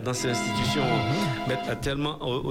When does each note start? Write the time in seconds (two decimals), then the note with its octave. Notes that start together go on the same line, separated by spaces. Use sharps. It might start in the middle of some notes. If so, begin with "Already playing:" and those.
0.15 G#3 C4 E4 F5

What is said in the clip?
dans ces institutions. Mais à tellement au,